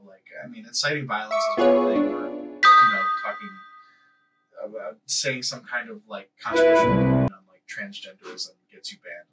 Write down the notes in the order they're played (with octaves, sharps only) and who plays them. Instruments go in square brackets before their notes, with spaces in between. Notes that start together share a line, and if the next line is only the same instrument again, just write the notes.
[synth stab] E5 C#6 D6
B3 F4 G#4 B4 C#5
D4
[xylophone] D#6 G6 B6
[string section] E4 B4
C2